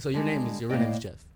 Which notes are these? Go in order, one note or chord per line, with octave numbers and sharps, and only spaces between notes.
D3 G3 G#3
A2 A#3 D5 D#5 G5